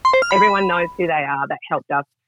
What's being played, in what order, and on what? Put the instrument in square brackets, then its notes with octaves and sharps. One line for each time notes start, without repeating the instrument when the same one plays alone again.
[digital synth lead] C6
C5
F6
B5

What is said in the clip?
everyone knows who they are that helped us